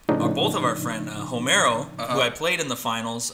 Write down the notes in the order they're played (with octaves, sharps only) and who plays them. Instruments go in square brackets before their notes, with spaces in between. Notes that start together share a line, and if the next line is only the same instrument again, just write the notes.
[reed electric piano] A2 C#3 F3 D4 D#4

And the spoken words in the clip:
our, both of our friend uh, Homero, Uh-huh. who I played in the finals.